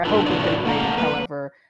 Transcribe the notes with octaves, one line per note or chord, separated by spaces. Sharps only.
D4 F4 A4 B4
E4 F#4 B4 C#5 D5
A3 A#3 F#5 G#5 A#5
B4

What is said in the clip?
I hope we could agree, however,